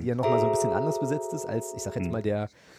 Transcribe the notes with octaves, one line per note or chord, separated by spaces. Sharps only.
F#4 G#4 A4 C5 E5 A#5